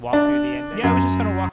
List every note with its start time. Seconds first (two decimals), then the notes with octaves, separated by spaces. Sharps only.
0.13 D4
0.83 F#2